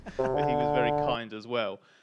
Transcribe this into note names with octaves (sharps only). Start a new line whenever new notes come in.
C3
D3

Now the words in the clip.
but he was very kind as well